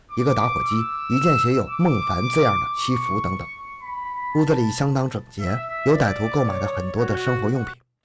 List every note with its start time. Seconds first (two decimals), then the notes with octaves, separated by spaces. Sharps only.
0.11 D6
0.63 E6
1.69 D6
2.75 C#6
3.82 B5
4.34 A5
5.41 E5
5.93 D5
6.46 C#5
6.99 F#4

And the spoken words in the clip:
一个打火机，一件写有“孟凡”字样的西服等等。屋子里相当整洁，有歹徒购买的很多的生活用品，